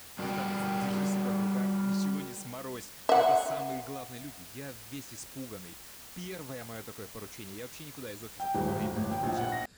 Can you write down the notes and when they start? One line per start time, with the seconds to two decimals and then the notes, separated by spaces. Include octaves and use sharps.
0.19 G3 F#4 A#4 D5 G5
3.09 E5 F#5
8.40 G5
8.55 D#1
8.68 G#1
8.80 D1
8.96 A1
9.11 G5
9.23 A#1
9.37 F#5
9.52 A#6